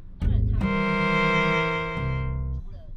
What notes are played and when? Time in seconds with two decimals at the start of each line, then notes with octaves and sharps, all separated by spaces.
0.22 D#1 G#1
0.61 D#3 E3 G3 A#4 C5
1.97 C2